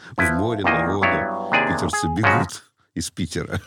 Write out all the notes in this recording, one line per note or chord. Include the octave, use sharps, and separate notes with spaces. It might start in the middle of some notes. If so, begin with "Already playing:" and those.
F3 E4 B4
E2 A#2 D#3 A#3 D#5
G2 F#3 B3 E4 C#5
D#2 C3 D4 G#4 D5 G#5
G#4
C#3 F3 F#3 G#3 C#4 F#4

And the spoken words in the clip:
в море, на воду питерцы бегут из Питера.